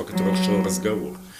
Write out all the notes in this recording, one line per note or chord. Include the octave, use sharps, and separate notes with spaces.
F#3